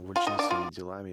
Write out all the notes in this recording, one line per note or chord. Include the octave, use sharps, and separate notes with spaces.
F4 F5
D#4 D#5
D4 D5
F4 F5